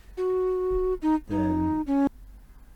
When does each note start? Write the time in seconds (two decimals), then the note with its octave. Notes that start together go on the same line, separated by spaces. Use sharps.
0.17 F#4
1.02 D#4
1.31 D#4
1.87 C#4